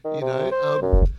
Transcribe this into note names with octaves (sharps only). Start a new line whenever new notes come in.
D#3
C3
C5
F#2